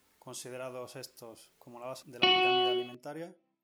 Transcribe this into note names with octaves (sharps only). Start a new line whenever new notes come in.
F#4